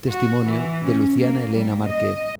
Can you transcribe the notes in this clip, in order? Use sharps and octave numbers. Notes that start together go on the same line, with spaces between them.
F#4
E3
C#4
A#3
G3
D#5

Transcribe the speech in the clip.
testimonio de Luciana Elena Márquez,